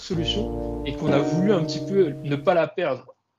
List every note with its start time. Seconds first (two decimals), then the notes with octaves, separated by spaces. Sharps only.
0.13 A1 A#2 D3
1.07 C#3 D4 D#4 F#4 A#4